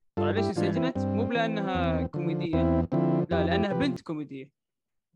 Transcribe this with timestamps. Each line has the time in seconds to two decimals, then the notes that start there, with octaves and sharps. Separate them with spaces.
0.17 G2 F4 A4
0.37 E4 G4
0.57 E3 D4 F4
0.76 C4 E4
0.96 G2 C4
1.35 E3
1.75 E2
2.14 D3 F3
2.53 E2 C4 E4
2.92 D3 F3 C4 E4
3.31 F2 E4 G4
3.51 E4 G4
3.70 C3 F3 G4 B4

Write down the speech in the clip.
طبعا ليش انسجنت؟ مو بلأنها كوميدية لا لأنها بنت كوميدية.